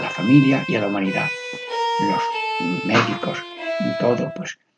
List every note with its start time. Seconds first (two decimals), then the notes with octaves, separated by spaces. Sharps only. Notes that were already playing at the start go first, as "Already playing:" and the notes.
Already playing: C5
1.06 B4
1.69 A#4
2.32 A4
2.95 F4
3.58 E4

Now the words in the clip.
la familia y a la humanidad. Los médicos, todo, pues